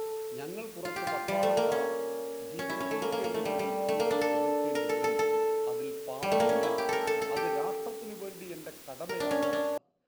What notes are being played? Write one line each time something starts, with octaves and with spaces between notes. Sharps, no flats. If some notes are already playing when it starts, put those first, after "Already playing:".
Already playing: A4
F4
G4
F4
G3
A3
A#3
C#4
C#4
E4
C#4
A3
A#3
A#3
A#3
A3
G3
G3
A3
A#3
D4
A4
A#4
A4
A4
A4
G3
A3
A#3
C#4
E4
G4
A4 A#4
A4
A4
G4
A#4
D4
C#4
C#4
D4